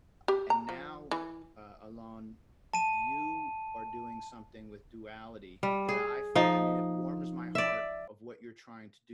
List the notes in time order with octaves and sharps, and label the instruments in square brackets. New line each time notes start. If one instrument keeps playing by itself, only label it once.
[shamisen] G4
A#5
F3
E3
[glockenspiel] A5 D#7
[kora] G3
G#4
F3 D#4
D5 E5